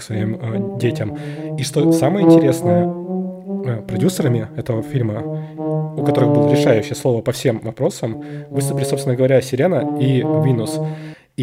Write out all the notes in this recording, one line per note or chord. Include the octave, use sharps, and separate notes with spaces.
F#3
G3
D#3
D3
D#3
E3
E3
F3
F#3
G3
F#3
D#3
D3
D#3
D#3
D3
D3
C#3
D3
D#3
D#3